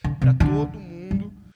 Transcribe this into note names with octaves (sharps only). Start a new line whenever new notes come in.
D3
C3
D3
G3